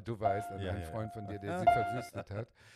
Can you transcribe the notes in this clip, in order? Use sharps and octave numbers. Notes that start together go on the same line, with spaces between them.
F5
F5